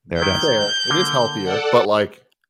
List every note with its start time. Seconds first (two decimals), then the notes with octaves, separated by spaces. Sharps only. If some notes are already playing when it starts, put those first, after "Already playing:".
0.18 D#3 E4 G6
0.90 D3 A#3
1.44 A4 D5 F#5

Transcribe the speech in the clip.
there it is Fair. It is healthier, but like